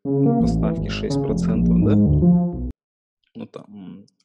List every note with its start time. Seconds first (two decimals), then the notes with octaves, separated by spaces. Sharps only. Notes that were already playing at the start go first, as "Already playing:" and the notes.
0.05 C#3
0.26 A#3
0.40 A1
0.63 E3
0.77 G#1
1.10 C#3
1.28 F1
1.54 A#1
1.82 G#2
2.06 D2
2.22 F3
2.53 B1